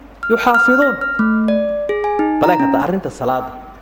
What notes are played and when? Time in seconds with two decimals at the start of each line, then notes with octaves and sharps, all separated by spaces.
0.23 F6
0.55 F6
0.82 A#6
1.01 F6
1.19 A3
1.48 D5
1.89 G#4
2.04 G#5
2.19 D#4
2.44 A#5
2.60 C#4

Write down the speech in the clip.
yuxaafiduun. Baleeg hadda arrinta salaada